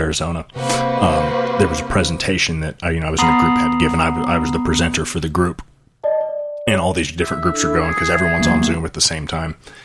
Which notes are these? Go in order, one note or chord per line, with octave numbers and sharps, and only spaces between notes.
C3 A#3 F#4 B4 C5
B3 A#5 B5 D#6 C7
D5 D#5 A5
D5
C#5
E5
D4 E4 A4
G#4 D#6
E5
F#3 A#3 B3 F#4 A#5